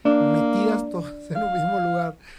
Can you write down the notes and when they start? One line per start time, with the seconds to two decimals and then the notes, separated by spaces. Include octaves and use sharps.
0.05 A#3 D4
1.36 F5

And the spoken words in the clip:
metidas todas en un mismo lugar.